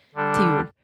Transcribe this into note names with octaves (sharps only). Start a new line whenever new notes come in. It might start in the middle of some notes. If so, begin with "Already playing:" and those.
D3 G3 D4 A4